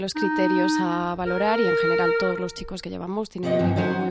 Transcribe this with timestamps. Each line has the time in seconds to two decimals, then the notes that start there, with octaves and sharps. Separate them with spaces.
0.16 D#4
1.26 A#4
3.43 C3 G3 B3 B4 D#5 F#5
3.59 G2 E3 F3
3.76 C#4 D#4 E4 C5 F#5 G#5